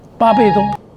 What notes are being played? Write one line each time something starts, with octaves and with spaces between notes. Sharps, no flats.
C#2 C#3 E3 G#5 A#5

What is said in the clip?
八倍多，